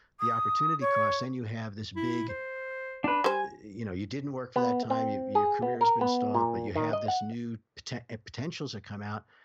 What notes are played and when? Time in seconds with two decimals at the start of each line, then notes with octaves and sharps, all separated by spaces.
0.20 D#6
0.81 C#5
1.96 E4
2.29 C5
3.04 D4 B4
3.24 G3 C5 G#5
4.56 B3
4.90 C4
5.35 G#4
5.62 B3
5.81 A#4
6.01 B3
6.35 A#2
6.76 D#3
6.93 D#5
7.08 F#5